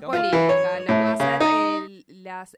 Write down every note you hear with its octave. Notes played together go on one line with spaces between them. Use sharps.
F4
E3
C#5
A2
C#3
D#4